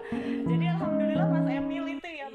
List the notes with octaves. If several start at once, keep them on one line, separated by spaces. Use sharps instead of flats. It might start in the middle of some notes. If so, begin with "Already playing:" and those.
Already playing: G#4 A#4
A#3 C#4
E3 E4
G#3 C#4 D#4
E3 C#4